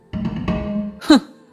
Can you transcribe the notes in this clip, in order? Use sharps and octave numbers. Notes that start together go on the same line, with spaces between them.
G#3
A#3
B3
G#3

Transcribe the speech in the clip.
哼，